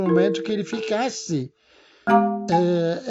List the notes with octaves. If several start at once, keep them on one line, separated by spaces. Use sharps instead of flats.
E4 A#4
A4
G#3 B3 G4 F5 A#5 D6
G#5